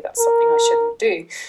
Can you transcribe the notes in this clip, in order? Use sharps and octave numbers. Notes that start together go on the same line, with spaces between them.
A#4